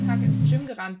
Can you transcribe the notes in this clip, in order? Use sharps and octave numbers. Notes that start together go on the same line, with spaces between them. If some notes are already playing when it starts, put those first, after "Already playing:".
Already playing: A#2 G3 C4
D3
D3